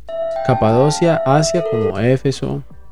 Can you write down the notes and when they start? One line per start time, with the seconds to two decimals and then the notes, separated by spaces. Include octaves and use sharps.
0.09 E5
0.22 F5
0.36 G5
0.50 D4 G4 A5
0.77 F5
1.04 E5
1.31 E5
1.57 A4
1.66 A#4
1.74 A4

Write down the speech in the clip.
Capadocia, Asia como Éfeso,